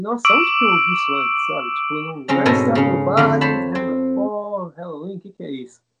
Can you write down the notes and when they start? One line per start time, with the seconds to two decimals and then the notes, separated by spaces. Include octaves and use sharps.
0.25 C#6 D6 E6 D7 F#7
2.28 C#3 C4 C#4 A#5
2.45 G#2 B2 A4 A#4 C#5 G#5
2.75 C#3 C#4
3.17 F2 D3
3.41 C5 C#5 A5 B5
3.75 C4